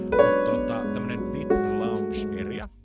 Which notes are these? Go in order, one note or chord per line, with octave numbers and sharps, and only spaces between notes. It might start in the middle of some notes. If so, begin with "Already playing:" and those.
Already playing: G#2 F#3 B3
B4
D4 C#5
B3
G#2
F#3
G#2 F#4
A3
G#2